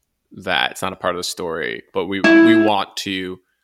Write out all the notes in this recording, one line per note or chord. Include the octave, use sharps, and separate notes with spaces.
E4